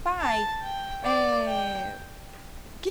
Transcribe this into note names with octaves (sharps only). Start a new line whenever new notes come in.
A5
G5
D5
G5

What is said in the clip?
pai, é, o que,